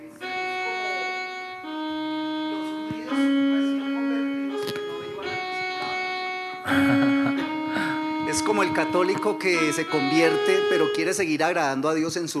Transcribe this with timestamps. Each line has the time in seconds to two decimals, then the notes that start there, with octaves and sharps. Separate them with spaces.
0.21 F#4
1.64 D#4
3.07 C#4
3.79 C#4
4.51 G#4
5.22 F#4
6.66 C#4
7.38 D#4
9.53 E4
9.89 F#4
10.24 G#4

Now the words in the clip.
Es, como los judíos recién convertidos que no iban al. es como el católico que se convierte, pero quiere seguir agradando a Dios en su